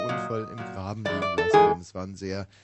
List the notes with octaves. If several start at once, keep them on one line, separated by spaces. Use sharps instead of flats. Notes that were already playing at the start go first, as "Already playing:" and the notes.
Already playing: D#5
A#2 F#3
A#2 F#3
G#2 E3 G#3 D5
D5
A4
G#2 E3 G#3 G#4